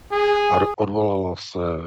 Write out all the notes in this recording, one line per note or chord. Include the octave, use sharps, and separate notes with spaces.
G#4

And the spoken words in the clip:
a odvolala se